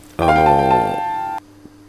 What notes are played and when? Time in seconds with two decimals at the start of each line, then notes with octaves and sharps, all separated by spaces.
0.22 G5
0.28 F5
0.36 G5
0.46 A5
0.59 G5
0.71 A5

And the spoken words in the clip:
あの